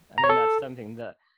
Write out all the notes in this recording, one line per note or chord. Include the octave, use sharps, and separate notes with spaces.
A#5
C#5
A4